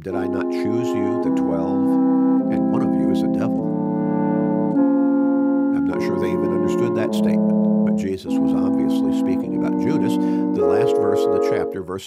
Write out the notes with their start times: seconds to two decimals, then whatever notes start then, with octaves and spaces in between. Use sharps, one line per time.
0.07 G#3 C4 F4
1.24 E3 G3 C4
2.40 C3 F3 G#3 C4 E4
3.58 A2 E3 G3 A#3 D4
4.74 F3 A#3 C#4
5.91 C#3 F3 A3 D4 F4
7.08 A2 F3 G#3
8.24 E3 A3 C4
9.42 A#2 F#3 B3 D4
10.58 A#3 C#4 E4 G#4